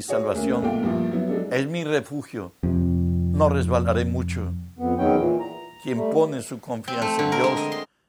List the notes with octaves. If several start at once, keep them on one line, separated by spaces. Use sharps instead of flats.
F#4 G#4 C#5
D2 A#3 C#4
B1 A#2 A3 F5 G5
G2 A#2 F3 E4
F#3 B3 E4
F#3 G#3 D4 A4
F2 C3
F2 B3
E2 D#3 F#3 B3 C#4 G5
A#2 E3
A#5
G3 A3
C4
A3
D3
A#4
G#3
D#5
C6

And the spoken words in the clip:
salvación, es mi refugio, no resbalaré mucho quien pone su confianza en Dios,